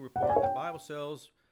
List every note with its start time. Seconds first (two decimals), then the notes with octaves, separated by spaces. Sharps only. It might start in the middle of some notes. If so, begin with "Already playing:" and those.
0.16 F#5
0.23 D5
0.30 G#5
0.36 C#5
0.43 G5